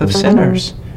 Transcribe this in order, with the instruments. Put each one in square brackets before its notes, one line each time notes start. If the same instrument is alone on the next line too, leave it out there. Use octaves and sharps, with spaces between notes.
[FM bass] G2
G3
G#3
F#3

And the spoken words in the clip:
of sinners